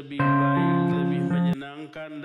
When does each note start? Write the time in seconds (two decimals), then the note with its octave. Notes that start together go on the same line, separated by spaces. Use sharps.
0.19 C#3 C5
0.57 F3
0.93 C#3
1.30 F3